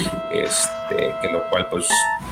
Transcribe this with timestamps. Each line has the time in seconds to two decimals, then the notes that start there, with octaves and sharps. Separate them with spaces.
0.06 A#3 C5 E5
1.90 A5 A#5